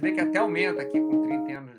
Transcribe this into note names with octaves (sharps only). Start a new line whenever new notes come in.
D#4
D#4
G#4
G#4
C#5
D#4
D#4
F5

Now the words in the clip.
vê que até aumenta aqui com 30 anos